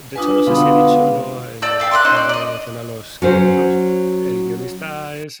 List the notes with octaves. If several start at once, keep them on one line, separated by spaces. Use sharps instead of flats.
D4 F4 B4 G#5 D#6
B2 D3 G#3 B3 D4 F4 B5 D#6
D5 A5 E6 G6
E5 F5 G5
C6 D6 E6 F#6
C#4 D#4 C5 D#5
D5
D5 D#5
F#3 C#4 C5